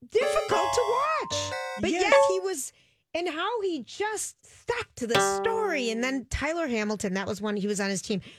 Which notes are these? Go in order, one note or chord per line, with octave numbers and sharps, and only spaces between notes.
G#4 A4 C#5 D5 G5
C#5 E5 F5 G#5 A#5 C6 C#6
G2 D5
C5 F#5 F#6 B6
C#5 A5 C#6
G3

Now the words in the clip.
difficult to watch. But Yes. yet he was, and how he just stuck to the story. And then Tyler Hamilton, that was one he was on his team.